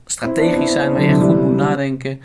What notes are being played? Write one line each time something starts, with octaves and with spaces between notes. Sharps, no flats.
C4 E4
B3 D4
C4 E4
D3 F#3
C3 E3
E3 G3